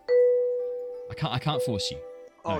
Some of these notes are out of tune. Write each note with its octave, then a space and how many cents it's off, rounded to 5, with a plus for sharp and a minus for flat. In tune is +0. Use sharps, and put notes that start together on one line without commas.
B4 -5
B4 +15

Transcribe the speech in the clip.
I can't. I can't force you. Oh